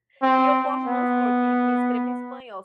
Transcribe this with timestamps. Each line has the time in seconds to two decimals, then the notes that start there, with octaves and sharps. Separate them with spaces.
0.22 C4
0.87 B3